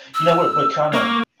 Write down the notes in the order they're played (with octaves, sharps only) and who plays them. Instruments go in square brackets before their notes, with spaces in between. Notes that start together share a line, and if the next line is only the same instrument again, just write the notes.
[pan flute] E6
[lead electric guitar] A#3 [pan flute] C#6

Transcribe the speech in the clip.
You know what? What kind of